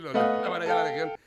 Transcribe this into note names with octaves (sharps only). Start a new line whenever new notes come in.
A3 B3 B4 D#5 F5 F#5
A4 F5 G5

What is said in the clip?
los mandaban allá a la legión